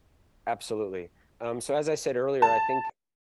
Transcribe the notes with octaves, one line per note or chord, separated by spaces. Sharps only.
A5